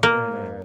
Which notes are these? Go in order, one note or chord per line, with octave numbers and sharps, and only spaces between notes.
A#3